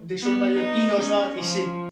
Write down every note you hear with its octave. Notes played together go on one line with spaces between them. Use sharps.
B3
D#4
C#4
F3